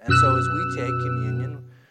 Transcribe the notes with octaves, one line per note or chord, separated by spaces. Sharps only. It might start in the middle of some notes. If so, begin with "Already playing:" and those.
F#2 B2 E6 F#6 E7